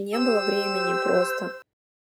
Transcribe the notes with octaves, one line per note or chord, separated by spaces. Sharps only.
G4 C5 E6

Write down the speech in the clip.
не было времени просто.